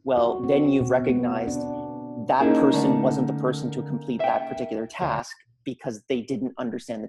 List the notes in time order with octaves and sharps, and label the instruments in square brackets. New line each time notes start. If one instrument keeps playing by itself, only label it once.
[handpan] F#4
C4
B2
B3
D4
[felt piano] A#3 C#4 D#4 [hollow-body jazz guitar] E4 G#4 A4
[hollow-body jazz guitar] D3 A3
E5 G5
D2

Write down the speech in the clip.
well then you've recognized that person wasn't the person to complete that particular task because they didn't understand the